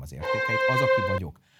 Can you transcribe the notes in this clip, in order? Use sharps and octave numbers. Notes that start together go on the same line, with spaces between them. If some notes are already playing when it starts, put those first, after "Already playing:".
C5